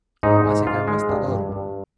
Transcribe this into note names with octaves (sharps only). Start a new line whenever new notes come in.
G#2 D#4
G#2
G#2 F4
G#3
G2
G2
G2